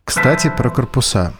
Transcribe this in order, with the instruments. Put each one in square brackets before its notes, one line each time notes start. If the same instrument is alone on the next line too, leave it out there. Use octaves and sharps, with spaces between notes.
[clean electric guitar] B1 E3 B4 C5 E5 A5